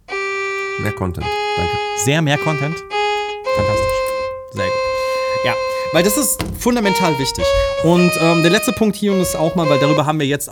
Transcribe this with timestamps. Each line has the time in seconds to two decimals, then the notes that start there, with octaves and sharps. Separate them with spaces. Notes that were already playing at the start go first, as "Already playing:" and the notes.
0.09 G4
1.21 G#4
2.34 G4
2.91 G#4
3.46 C5
4.58 C5
6.84 A#4
7.39 C#5
7.95 D#5
9.08 C#5
9.64 C5